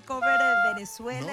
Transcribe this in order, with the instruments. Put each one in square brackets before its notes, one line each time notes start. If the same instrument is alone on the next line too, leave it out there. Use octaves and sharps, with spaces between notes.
[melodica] F5